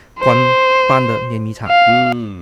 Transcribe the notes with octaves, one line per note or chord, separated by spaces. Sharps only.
C5
F5